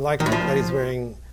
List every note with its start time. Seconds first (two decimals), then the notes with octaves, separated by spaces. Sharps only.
0.20 D#3
0.26 A2
0.32 F3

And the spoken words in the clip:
like that he's wearing